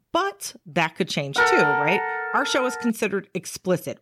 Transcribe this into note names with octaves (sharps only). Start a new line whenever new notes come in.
A4 A#4 F#5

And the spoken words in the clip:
But that could change too, right? Our show is considered explicit.